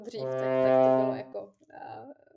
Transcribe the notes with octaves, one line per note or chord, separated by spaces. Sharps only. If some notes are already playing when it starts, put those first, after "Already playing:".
C3